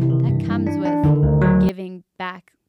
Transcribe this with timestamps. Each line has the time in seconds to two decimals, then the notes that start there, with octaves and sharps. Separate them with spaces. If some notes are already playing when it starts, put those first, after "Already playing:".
Already playing: C3 E3
0.10 D#3
0.29 G2
0.48 G2
0.67 D4
0.85 D4
1.04 D3 D#3
1.23 D2
1.42 F#3